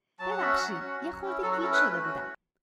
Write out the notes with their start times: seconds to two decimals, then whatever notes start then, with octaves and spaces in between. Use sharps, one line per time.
0.19 F#3 A5
0.31 F#5
0.40 C#4 F#4 E5
0.53 F#5
0.60 F#3
0.80 C#4 F#4
1.02 F#3
1.21 C#4 E4
1.42 F#3 A4
1.53 F#4
1.62 C#4 E4 A4
1.73 B4
1.83 A3
2.03 C#4 F#4